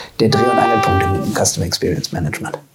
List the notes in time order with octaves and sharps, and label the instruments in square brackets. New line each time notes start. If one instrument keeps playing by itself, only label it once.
[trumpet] G4